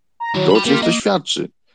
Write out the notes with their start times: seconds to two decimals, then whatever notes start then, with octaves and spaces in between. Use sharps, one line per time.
0.20 A#5
0.35 D#3 F#3 E4
0.51 G5 B5
0.65 G3 A#3 F4
0.82 A#3 D#5